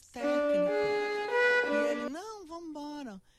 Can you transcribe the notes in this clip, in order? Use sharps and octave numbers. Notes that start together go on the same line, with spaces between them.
D4
G#4
B4
D4